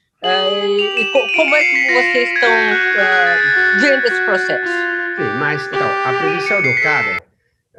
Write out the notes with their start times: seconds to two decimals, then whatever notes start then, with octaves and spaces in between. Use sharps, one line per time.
0.24 G#4 F#7
0.79 G4 F7
0.97 E7
1.15 D#7
1.29 D#7
1.34 F4 D7
1.48 C#7
1.61 C7
1.75 B6
1.88 F4 A#6
2.36 G#6
2.44 F#4 G6
2.72 F#6
2.98 G#4 F#6
3.12 F#6
3.27 A6
3.41 G#6
3.53 F#4 A6
4.08 F#4
4.63 F4
5.18 G4
5.73 G4
6.28 D#7
6.46 C#7
6.64 C7
6.77 B6
6.83 A4 C7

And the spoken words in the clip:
Uh, e co como é que vocês estão vendo esse processo? Sim, mas então, a previsão do CAD,